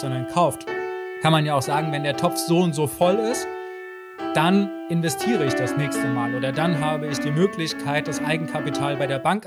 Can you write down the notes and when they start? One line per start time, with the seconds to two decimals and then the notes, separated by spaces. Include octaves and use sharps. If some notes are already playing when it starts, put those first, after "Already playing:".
Already playing: E4 G4
0.67 F#4 A4
1.56 G4
1.64 F#4
1.71 E4 G4
2.14 E4 G4
3.02 E4 G4
3.31 F#4 A4
4.18 E4 G4
5.06 G4
5.21 F#4
5.34 E4
5.47 D4 F#4
5.65 C#4 E4
5.79 C#4 E4
5.94 A3 C#4
6.54 E4
6.60 D4
6.67 C#4
6.74 B3 D4
7.07 C#4
7.11 B3 D4
7.26 A3
7.41 A3
7.70 A3 C#4
8.00 D4
8.06 C#4
8.14 B3 D4
8.49 D4
8.57 C#4 E4
8.72 E4 G4
8.87 G4
8.95 F#4
9.03 E4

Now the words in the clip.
sondern kauft, kann man ja auch sagen, wenn der Topf so und so voll ist, dann investiere ich das nächste Mal oder dann habe ich die Möglichkeit, das Eigenkapital bei der Bank